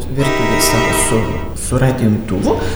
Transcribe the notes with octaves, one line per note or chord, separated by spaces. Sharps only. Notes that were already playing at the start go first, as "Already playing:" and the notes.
D#4 G4 A#4 E5 B5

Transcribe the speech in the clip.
virtuviai savo su, su radijumtuvu